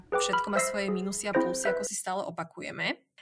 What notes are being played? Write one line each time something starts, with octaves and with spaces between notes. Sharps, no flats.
G#4 B4 G5 D6
B5 F6
C5 E5 E6 A#6 C7
G#4
C4 E4 G#4 C5 A#6 D7
B4 E5 G6